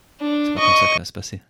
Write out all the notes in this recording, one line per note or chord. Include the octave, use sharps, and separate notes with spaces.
D4
D#5 C#6